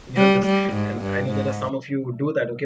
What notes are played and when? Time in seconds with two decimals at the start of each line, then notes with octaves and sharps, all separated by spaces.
0.16 G3
0.45 G3
0.73 G#2
1.01 G2
1.30 G#2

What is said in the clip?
you know this and i know there are some of you who do that okay?